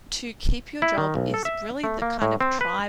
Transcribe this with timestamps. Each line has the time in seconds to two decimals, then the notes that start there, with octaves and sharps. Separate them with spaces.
0.82 E4
0.98 D#3
1.15 B1
1.34 A4
1.45 E5
1.84 A3
2.02 A#3
2.22 A2
2.41 C4
2.61 B4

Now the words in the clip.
to keep your job is really the kind of try